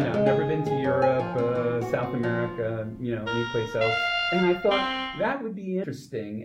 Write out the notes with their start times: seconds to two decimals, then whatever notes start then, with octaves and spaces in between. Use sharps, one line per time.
0.01 F2
0.14 G#3
0.26 G#4
0.66 G#4
0.84 F#2
1.02 G#5
1.19 F3
1.38 C4
1.55 E3
1.81 F#4
2.03 C4
2.23 F3
3.26 A#4
3.82 F5
4.71 C4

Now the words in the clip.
You know, I've never been to Europe, uh, South America, you know, any place else. And I thought that would be interesting.